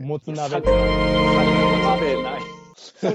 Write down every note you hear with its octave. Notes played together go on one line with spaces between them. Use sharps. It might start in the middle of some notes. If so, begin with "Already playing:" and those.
G1 D2 F3 D#4 A#4 C5 C6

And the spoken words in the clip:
もつ鍋とか。魚鍋ない。